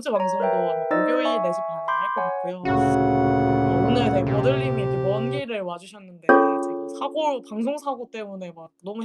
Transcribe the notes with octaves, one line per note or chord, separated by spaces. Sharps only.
C#5 A#5
A#4 B4 E5 G5
D#4 C5 D5 D#5 E6 A6
E5 G#5 C#6
B5 C6 D6 G6
C#5 F#5 G#5
D2 A#2 C#3 F#4 F#5
C3 G4
C#4 F4 G#4 A4 C#5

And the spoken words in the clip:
주 방송도 아마 목요일 4시 반에 할것 같고요. 아, 오늘 되게 버들님이 이렇게 먼 길을 와주셨는데 제가 사고 방송 사고 때문에 막 너무